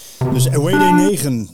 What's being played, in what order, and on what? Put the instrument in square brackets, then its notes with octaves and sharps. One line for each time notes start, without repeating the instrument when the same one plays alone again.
[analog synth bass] C3
[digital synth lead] D4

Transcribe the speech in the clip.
Dus Away Day 9,